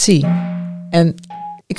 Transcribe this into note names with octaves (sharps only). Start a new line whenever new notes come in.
F3 A#3
G#5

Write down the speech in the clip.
zie. En ik